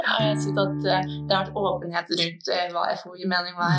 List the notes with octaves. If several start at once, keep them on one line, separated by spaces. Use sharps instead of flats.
D2 D3